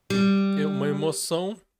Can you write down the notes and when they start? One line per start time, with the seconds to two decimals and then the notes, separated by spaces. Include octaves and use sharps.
0.10 G3